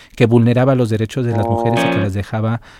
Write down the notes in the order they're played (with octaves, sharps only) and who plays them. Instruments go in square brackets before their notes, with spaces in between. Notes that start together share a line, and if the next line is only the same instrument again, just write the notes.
[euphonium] A#2
[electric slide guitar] F3 C#4